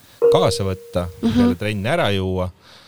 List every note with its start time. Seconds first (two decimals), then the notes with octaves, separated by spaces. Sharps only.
0.22 A#4 B4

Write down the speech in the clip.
kaasa võtta mm, -hmm. peale trenni ära juua,